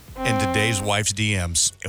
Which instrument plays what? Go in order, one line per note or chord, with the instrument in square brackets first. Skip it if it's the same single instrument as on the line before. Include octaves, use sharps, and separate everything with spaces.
[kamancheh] C4